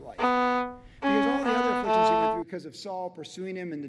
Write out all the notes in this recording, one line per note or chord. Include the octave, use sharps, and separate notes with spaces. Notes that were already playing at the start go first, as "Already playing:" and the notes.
B3
C#4
B3
A3